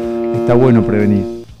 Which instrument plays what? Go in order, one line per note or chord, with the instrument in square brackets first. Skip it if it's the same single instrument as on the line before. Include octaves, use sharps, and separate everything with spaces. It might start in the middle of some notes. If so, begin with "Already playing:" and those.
Already playing: [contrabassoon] A#2